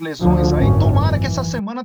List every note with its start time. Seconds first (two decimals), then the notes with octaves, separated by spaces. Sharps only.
0.20 D2 D3 F3
0.56 G#1 F#2 C#4
0.96 E3